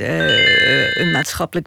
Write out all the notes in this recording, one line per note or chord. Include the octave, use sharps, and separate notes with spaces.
G6
F#7
C7
A6
G#6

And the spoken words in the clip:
uh, een maatschappelijk